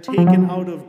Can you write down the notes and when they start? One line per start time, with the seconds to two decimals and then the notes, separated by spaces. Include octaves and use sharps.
0.08 C4
0.18 F3
0.27 F#3